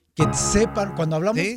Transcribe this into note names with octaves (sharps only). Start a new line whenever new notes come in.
C#2 D#6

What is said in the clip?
que sepan. Cuando hablamos Sí.